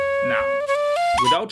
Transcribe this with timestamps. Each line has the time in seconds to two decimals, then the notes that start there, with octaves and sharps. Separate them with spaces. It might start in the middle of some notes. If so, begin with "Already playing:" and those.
Already playing: C#5
0.60 D5
0.67 C#5
0.75 D5
0.96 F5
1.18 C#6
1.25 B5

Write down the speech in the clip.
Now, without